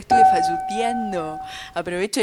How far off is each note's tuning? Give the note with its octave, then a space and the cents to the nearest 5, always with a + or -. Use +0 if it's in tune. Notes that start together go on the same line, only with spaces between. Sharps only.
F#5 +40